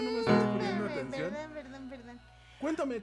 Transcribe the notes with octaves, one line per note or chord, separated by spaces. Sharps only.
B2 G#3